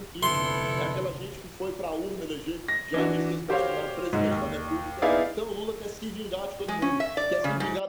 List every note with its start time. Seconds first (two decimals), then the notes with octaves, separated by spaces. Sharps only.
0.23 F1 F2 D3 B3 E4 A4 C6
2.68 A#6
2.94 E3 D4 F#4
3.48 F#4 G4 C5 C#5 F5
4.13 G#2 F#3 G#3 F#4
4.31 D#2
5.02 B3 D#4 E4 G#4 D5 F5
6.68 G#3
6.82 C#4
7.00 E5
7.17 D5
7.44 C#3
7.60 G#2